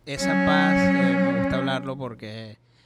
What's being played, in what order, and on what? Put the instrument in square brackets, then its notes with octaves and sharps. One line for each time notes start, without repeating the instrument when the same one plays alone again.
[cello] F#3 C#4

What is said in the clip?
esa paz, eh, me gusta hablarlo porque